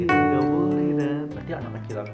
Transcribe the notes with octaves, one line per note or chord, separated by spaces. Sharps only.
D3 F#4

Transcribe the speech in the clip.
gitu Iya, nggak boleh dan. berarti anak kecil yang